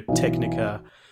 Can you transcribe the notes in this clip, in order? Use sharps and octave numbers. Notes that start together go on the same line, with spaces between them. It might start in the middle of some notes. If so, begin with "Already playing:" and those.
B1 E3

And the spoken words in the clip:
Technica